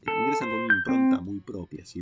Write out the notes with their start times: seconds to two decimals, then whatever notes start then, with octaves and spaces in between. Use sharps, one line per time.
0.08 A4
0.42 C5
0.70 G6
0.89 C4